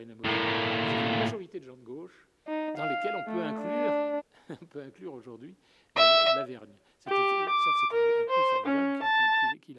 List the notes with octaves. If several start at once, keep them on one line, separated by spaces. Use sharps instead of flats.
A2 A#3
D#4
F5
A3
D4
E5
G4
D6
A#4
C5
C#4
A5